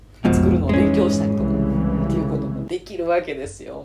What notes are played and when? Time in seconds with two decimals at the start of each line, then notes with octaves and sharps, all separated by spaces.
0.25 F1 B1 G#2 B2 F3
0.69 G#2 E3 G#3 C#4
1.38 C2 C#3 E3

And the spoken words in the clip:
作るのを勉強したりとか。っていうこともできるわけですよ。